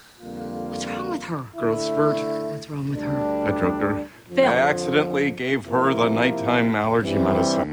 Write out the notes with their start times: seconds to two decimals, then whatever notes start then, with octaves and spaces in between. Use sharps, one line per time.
0.21 F2 D3 G3 A#3 F4
1.57 D3 A3 E4
2.93 D2 D3 G3 D4
4.29 F2 D3 F3
5.65 C3 F3 A#3 E4
7.02 G2 E3 G3 C4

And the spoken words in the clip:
What's wrong with her? Growth spurt. What's wrong with her? I drugged her. Phil. I accidentally gave her the nighttime allergy medicine.